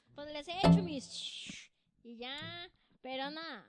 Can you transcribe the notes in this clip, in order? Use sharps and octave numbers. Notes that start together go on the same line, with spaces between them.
A1 F2 D4 E4 A5 C6